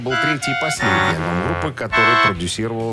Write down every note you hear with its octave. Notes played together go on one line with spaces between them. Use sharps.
E4 F5 F#6
F5 F#5
G2 F#3 C#4 A6 A#6
F2
E4 C5 E5 F#5 A5 C#6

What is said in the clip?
был третий и последний альбом группы, который продюсировал